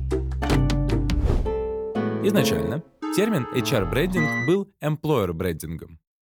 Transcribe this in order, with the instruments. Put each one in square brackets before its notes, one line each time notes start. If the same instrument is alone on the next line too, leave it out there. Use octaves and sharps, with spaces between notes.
[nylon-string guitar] D4 D5 F#5 G5
G3 C4 A4
A2 E3 G#3 B3 F#4
C#3 A3 C4 A#4
[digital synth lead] D#4 [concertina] G#4 A4
[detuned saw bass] A2
E1
[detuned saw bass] A#2 [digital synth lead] A#3 [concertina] G#4 C6 [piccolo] B6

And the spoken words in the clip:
Изначально термин HR-брендинг был employer-брендингом.